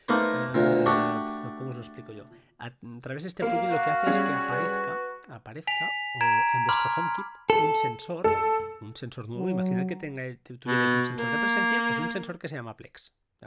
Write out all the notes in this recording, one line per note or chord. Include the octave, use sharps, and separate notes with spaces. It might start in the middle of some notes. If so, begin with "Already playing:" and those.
A3 A#3 D#4 B4 C5
D2 A#2
A3 D4 F#4 G4
A#3 F5
F#4
G3 C#4 G#4
B4
G#5 B6 F7
A#5 G#6 D7
B5 C6 D6 F6
A4
A4
F#3
B2
A#3